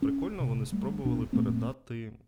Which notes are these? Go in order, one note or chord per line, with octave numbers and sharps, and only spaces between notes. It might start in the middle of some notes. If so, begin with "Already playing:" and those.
C#4
C3
G3 A3
B1 B2 B3 D4
A#2 A3 A#3 C4